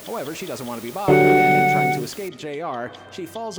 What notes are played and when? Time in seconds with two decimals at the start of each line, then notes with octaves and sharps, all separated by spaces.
1.08 D3 F#3 G3 F#5